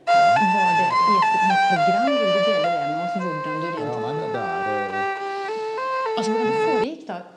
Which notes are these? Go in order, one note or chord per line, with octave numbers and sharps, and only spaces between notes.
F5
A5
C6
A5
G5
F5
D5
F5
C5
A4
G4
G4
G4
A4
C5
A4